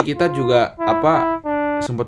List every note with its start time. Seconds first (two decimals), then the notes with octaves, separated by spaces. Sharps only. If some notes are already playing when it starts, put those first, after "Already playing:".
0.14 F4
0.79 E4
1.12 E4
1.45 D4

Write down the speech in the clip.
kita juga apa sempat